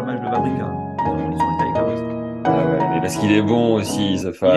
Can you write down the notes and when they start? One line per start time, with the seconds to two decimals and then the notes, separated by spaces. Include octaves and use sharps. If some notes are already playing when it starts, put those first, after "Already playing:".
Already playing: C#3 G#3 C#4 F#5 G#5
0.27 F#5
0.35 F#2 C#3 G#3 G#5
0.99 A#5
1.05 E2 D#3 A#3 C#4 G#5
1.40 A#5
1.59 A#5
1.75 A#2 A#3 E4 D#5
2.45 C#3 E3 A#3 C#4 E4 F#5
2.80 A#5
3.15 D#3 G#3 C#4 E4
3.85 C#3 G#3 B3 D#4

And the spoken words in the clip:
le match de Vabrinka. Ils, ont, ils sont restés avec Fabrice. Ah ouais, mais parce qu'il est bon aussi, ce Fab.